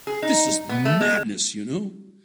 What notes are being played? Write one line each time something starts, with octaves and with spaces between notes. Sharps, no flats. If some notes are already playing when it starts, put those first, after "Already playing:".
G#4
D#4
B3
A3
G#3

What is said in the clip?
This is madness, you know,